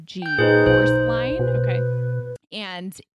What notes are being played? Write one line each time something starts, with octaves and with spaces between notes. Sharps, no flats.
G5 G6
A#2 D#4 G#4 B4 C5
B1 C5
B2 B4